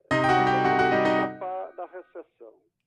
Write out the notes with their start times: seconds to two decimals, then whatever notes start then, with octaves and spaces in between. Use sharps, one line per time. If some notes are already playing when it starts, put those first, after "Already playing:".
0.11 C3 D#4 D#5
0.24 G5
0.29 F#4 F#5
0.39 G3
0.47 G4 G5
0.65 C3 F#4 F#5
0.79 F#4 F#5
0.91 G3 D#4 D#5
1.05 D#4 D#5